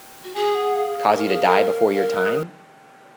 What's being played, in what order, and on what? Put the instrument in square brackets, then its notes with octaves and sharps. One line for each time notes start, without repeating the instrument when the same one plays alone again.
[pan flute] F#4
[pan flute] G#4 [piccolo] G#5
[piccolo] F#5
F5
[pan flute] A#4 [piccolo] F5
[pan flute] G#4
A#4
[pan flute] A#4 [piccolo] F5
[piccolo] F#6
D#6